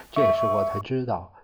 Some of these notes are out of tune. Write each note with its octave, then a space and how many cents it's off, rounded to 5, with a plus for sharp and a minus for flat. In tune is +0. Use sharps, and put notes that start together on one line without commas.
E5 +0 C#6 +15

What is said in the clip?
这时我才知道。